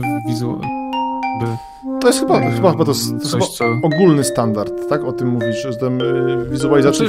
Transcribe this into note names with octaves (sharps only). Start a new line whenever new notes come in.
D4 G5
D#4
D#4
C4 G#5
A#5
G5
C4
G5
F5
D4
D#4 F5
D#5
F4 D5
G#4
G4
D#4
F4
D5
F4 A#4
D4
D#4 A#4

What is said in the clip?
Wizu... By... To jest chyba, chyba, chyba, to jest, to jest co... ogólny standard, tak? O tym mówisz, że tam wizualizacja...